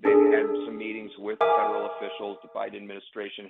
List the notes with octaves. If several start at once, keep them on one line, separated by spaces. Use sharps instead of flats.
D4 G#4 A4
A#4 E5 G#5 D6